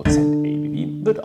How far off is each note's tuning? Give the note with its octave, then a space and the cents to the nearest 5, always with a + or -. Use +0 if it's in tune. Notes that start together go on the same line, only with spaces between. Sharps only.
D3 +20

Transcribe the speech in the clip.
ABV. Wird